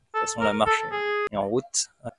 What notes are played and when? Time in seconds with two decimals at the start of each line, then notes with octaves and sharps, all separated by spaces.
0.14 A4
0.41 A#4
0.66 A4
0.92 G#4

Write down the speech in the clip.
façon, la marche est, en route.